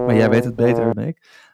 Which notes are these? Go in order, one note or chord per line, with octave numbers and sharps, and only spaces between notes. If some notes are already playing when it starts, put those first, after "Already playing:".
Already playing: B2
A#2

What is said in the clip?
Maar jij weet het beter dan ik.